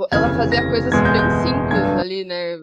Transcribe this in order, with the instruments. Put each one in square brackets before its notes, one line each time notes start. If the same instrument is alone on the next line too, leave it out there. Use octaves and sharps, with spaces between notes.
[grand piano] F1 D#2 C#3 E3 G#6
A#6
F#1 E2 B2 G#3 G#6
G6
G6
G2 D3 F#3 B3 D4 G#6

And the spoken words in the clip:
Ela fazia coisas bem simples ali, né?